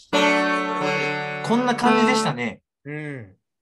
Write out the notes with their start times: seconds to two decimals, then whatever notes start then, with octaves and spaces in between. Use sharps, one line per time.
0.13 F#3 A3 D4
0.81 D3 F#3
1.83 A3